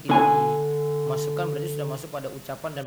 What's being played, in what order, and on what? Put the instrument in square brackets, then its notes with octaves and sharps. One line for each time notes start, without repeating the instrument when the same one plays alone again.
[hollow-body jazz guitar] D3 G#5